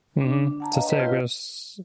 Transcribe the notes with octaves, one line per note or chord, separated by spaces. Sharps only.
D3 D4
F#5 A5 A#5
B4 C#5 D#5 F5 G5
B4 D#5 A5 C6
F4 G6